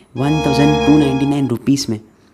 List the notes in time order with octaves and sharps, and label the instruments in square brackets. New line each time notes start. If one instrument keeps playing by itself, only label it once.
[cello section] D2 [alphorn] A#3 [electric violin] G#5